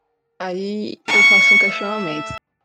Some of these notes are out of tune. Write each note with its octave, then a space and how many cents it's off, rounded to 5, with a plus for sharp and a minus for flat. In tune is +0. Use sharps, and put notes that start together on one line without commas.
F5 +0 C#6 +0
A3 +0 E5 +0